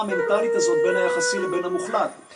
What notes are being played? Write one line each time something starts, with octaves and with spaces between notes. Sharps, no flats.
B4
A#4
G#4
A#4
B4
F#4